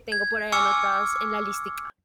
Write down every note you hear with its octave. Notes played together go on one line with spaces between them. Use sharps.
G#6
G#5 C#6 D6 E6 F6 C#7